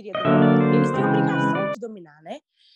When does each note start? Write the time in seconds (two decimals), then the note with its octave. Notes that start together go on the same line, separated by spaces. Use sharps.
0.15 D#5
0.25 D3 F#3 A#3 E5
0.42 D5
0.61 C5
0.94 C#3 E3 G#3 C4
1.29 B4
1.55 D5